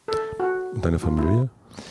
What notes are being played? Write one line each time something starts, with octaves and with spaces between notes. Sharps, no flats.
A4
F#4
F4
E4